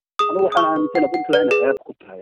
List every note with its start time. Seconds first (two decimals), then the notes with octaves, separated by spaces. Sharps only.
0.19 G#4 D#6
0.39 G#4
0.52 D#6
0.57 G#4 C#6
0.76 B4
0.95 F#5
1.14 F#5
1.33 B4
1.51 G#4